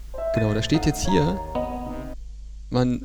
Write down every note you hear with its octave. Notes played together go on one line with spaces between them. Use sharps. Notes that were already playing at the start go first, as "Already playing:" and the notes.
C5 E5
A2 A6 D#7
D#4 A4 F5 F#5
D#2 C#5 A#5
B3 D#5
C3 D#4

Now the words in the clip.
genau, da steht jetzt hier, man,